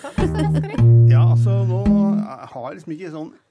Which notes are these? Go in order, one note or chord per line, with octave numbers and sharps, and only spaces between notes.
D#2 D#3
A#2
E3 G#3